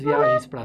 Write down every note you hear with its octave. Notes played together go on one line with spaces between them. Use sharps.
A4
B4
A4
D#5